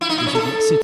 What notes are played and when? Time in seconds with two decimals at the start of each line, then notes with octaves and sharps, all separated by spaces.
0.01 E4
0.09 D#4
0.18 E4
0.26 C#4
0.35 A4